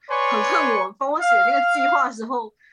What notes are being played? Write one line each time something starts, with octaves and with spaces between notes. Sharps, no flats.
B4 C#5 D5 G#5 C6 C#6
F5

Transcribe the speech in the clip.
很恨我，帮我写那个计划时候，